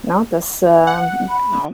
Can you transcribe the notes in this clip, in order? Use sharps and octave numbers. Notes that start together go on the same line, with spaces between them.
F#5
B5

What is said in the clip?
Ne? Das, äh, genau.